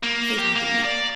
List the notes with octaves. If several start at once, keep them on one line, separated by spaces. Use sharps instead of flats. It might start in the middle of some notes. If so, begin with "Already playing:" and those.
A#3
G4
A#3
D5